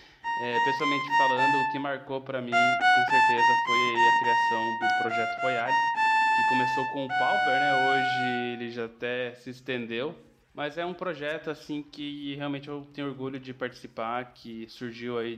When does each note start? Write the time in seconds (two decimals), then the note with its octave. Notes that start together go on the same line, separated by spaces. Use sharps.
0.24 A#5
0.52 A#5
0.81 C6
1.10 A#5
1.38 A5
2.53 F5
2.82 F#5
3.10 A5
3.39 A#5
3.68 C6
3.96 A#5
4.25 A#5
4.82 F#5
5.11 F5
5.39 F5
5.68 A#5
5.97 A5
7.11 F#5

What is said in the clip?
é, pessoalmente falando, o que marcou para mim, com certeza, foi a criação do projeto Royale, que começou com o Pauper, né? Hoje ele já até se estendeu, mas é um projeto assim que realmente eu tenho orgulho de participar, que surgiu aí